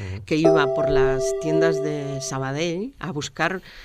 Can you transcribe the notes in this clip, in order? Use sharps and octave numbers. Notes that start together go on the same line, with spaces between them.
G4 E5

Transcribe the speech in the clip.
que iba por las tiendas de Sabadell a buscar